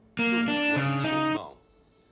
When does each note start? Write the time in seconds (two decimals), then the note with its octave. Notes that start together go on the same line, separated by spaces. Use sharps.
0.19 A#3
0.48 D4
0.76 C#3
1.04 D#4